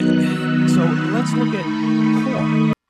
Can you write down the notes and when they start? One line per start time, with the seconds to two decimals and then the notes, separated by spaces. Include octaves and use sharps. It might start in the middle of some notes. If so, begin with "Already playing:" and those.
Already playing: D#3 F#3 B3 D#4 F#6
0.20 E6
1.13 D#3 A3 D#4 B5
1.60 C#6
2.07 D#6